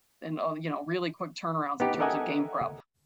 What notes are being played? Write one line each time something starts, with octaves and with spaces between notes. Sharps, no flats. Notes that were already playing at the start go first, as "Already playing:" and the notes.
B3 D#4 G4
A4 A#4 D#5 E5 F#5 G#5